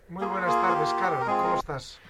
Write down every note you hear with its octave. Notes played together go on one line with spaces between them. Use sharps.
A#3 F4 G#4
G#4
G#4
G4
A#4
G#3 C4 F4 G#4
A#4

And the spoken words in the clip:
Muy buenas tardes, Carol. ¿Cómo estás?